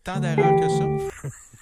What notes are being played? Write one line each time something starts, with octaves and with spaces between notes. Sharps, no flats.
D2
G#4
E3 G4
D2